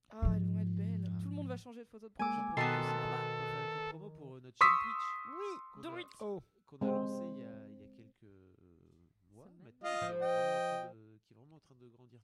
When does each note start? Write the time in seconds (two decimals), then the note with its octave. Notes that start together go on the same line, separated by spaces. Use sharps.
0.22 G#2 F3
2.19 G#3 A#3 G#5 D6 E6
2.57 B2 D#3 B3 F#4 A4 G5 A5 C6
4.61 C6 C#6 D#6 E6 B6
6.81 G#3 C4
9.83 F4 D#5 F5
10.02 F3
10.21 D#5 G5